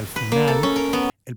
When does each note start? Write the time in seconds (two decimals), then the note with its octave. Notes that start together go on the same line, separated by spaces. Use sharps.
0.16 B4
0.32 A#3
0.48 A4
0.63 C#4
0.76 A#4
0.93 B3